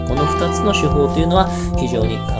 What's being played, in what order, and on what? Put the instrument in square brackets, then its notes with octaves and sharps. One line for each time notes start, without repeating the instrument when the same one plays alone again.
[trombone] F3 [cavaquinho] G4